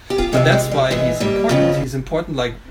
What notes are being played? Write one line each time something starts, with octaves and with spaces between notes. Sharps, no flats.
G4
F4 G#4
F2 C3 F3 G#3 C4
G#3
G3
G#2 E3 G#3
G3 A#3
F2 C#3 F3